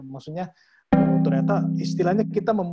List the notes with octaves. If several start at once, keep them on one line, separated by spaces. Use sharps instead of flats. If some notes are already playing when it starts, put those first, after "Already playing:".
E3 G3 C4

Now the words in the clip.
Maksudnya oh ternyata istilahnya kita